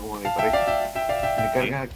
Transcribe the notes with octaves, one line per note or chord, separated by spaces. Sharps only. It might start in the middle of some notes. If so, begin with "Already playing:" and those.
F5 A5
E5 G5
D5 F5
E5 G5
E5 G5
D5 F5
E5 G5
E5 G5